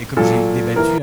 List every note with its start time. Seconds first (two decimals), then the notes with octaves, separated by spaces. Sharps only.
0.17 A#2 F#3 A4
0.76 E3 A#4